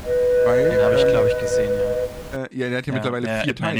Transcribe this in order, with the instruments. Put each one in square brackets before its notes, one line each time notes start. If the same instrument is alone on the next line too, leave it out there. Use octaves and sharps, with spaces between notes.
[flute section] B4 D#5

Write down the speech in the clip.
Weil, Den habe ich, ähm, glaube ich, gesehen, ja. Äh, ja, der hat ja, ja mittlerweile ja, vier Teile.